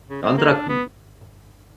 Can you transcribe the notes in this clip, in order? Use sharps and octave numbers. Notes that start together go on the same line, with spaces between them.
C#3
C4
A#3
D4
B3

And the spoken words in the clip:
контрактники.